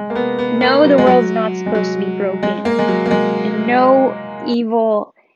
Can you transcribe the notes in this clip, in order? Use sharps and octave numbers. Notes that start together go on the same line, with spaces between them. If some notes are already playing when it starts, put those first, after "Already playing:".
Already playing: G#3
A#3
B3
B3
A#3
F#3
G#3
F#3
G#3
F#3
G#3
A#3
G#3
F#3
A#3
G#3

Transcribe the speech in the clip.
No, the world's not supposed to be broken. And no evil